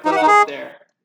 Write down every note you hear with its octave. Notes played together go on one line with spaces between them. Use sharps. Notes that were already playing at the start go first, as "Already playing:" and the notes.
D#4
G4
F#5
D#4
G#4